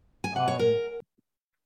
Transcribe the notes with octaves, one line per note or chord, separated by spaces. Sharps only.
G#5
F#5
C#5
A#4